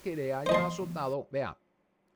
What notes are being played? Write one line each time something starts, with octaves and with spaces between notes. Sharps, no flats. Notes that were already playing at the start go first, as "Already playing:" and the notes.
C5 D#5 A5 C6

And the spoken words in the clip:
que le hayan azotado, vea,